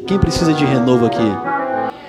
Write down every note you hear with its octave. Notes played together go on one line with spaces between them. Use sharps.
C3 B3
D#3
E2 A#3
E2
E3 B3
B3
E3 C#4
C4
A2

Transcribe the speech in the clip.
Quem precisa de renovo aqui?